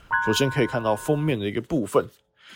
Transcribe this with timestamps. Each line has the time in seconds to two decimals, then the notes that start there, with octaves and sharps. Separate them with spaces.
0.11 A#5 C6 F#6 G#6